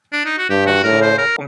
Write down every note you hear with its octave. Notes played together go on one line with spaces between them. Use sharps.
D4
D#4
F#4
G2 G4
F#4
A2 A#4
C5
A#4